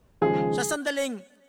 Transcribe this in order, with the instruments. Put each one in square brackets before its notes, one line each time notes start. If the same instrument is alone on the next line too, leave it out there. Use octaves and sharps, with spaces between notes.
[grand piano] D#2 C#3 F3 G#3 [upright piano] G#4